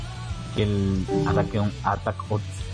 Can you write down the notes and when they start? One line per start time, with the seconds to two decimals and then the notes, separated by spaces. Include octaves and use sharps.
1.08 G4
1.11 D4
1.14 F#3
1.16 D#3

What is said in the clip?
que el ataque on- Attack of,